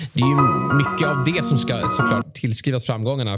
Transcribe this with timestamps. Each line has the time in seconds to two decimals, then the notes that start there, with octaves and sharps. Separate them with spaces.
0.22 F4 A#5 C#6
0.38 F4 B5 D#6
0.54 F#3
0.70 F#3 C#6 F6
0.86 F#3 B5 D#6
1.02 F#3 C#6 F6
1.18 F#3
1.35 A#3
1.51 F#3
1.67 F#3
1.83 D#4 B5 D#6
1.99 A#3 C#6 F6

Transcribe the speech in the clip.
Det är ju mycket av det som ska såklart tillskrivas framgångarna.